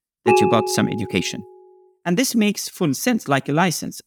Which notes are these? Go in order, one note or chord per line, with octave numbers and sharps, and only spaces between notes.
F#4 G#4 G#5 D#7 E7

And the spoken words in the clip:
that you got some education. And this makes full sense, like a license.